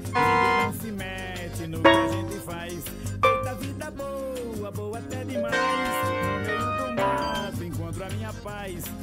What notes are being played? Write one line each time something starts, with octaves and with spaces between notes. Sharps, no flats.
B3 A#4 B5 C6
E4 C#5 A#5 C#6
C5 D6
D5
D4 A#4 C5 F#5 A#6
D#5
C3 B3 C#4 D5 B5
D#2 G6